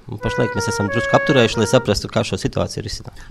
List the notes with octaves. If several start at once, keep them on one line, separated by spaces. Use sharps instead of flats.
B4
A#4
C#5
A#4